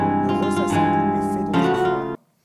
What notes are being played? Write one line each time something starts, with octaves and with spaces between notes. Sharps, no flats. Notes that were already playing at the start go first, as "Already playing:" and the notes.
Already playing: G2 C3 E3 G#3 E4
F4
F4
F4
G2 E3 G#3
C#3 F3 A3 F4
F#4
F#4
F4